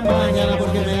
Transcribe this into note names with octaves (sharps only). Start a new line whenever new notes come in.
D#5
F2 C5
F2
F2